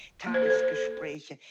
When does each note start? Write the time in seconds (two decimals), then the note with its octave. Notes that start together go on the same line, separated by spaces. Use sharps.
0.26 A#3
0.34 C5
0.42 A4
0.50 C5